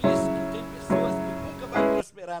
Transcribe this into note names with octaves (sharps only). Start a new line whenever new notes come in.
C#3 F#3 E4 C#5
C#3 F#3 E4 C#5
G#3 C#4 E4 G#4 B4